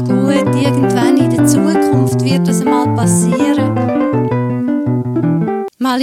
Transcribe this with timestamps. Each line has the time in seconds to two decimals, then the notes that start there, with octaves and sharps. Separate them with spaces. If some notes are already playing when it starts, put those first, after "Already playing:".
Already playing: B2
0.10 G3
0.28 D4
0.36 C5
0.46 B2 B4
0.65 B2 B4
0.83 G3 G4
1.01 D4 F4
1.19 B2 E4
1.38 B2 D4
1.57 G3 E4
1.75 D4 G4
1.93 B2
2.11 B2
2.30 F3
2.48 A3
2.66 D4 A4
2.85 A2
3.03 F3
3.22 A3
3.32 C5
3.40 D4 B4
3.58 A2 C5
3.76 B3 C5
3.89 D5
3.95 D4
4.00 C5
4.13 B2 A4
4.31 B2 B4
4.50 B3
4.68 D4
4.86 B2
5.05 B2
5.16 E4
5.23 E3 D4
5.41 A3
5.48 G4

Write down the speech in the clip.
gut, irgendwann in der Zukunft wird das einmal passieren? Mal